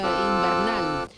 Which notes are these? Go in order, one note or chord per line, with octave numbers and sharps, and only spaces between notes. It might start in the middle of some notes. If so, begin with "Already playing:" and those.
C4 F4 A4 D6 E6 F#6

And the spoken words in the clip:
invernal.